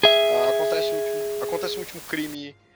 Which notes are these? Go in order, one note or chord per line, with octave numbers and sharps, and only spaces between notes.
G#4 E5